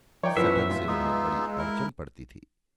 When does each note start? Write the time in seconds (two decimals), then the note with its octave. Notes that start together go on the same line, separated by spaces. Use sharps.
0.23 F3 D#4 C#5 D5 G5
0.37 F#2 E3 F3 B3 C#4 E5 F#5
0.70 A2 F4
0.88 G#3 B3 D#4 F4 D#6
1.58 E4 A#4